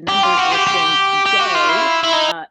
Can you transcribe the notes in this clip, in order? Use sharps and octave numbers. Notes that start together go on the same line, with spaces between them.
G4
F4
F#4
G4
G4
G4
F#4
F4
E4
E4
D#4